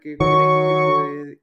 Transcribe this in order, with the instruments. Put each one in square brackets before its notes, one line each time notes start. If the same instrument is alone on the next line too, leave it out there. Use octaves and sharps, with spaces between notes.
[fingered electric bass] D#3 [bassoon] F#3 [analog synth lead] C#6